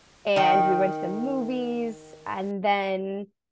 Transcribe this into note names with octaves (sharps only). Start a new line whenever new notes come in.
D#3 G5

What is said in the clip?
and we went to the movies and then